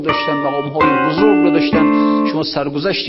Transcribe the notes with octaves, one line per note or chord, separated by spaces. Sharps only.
D5 A#5
C#4 F#4 G4 C5
D4 F#4
A3 D4 C5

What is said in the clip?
داشتن مقام های بزرگ رو داشتن. شما سرگذشت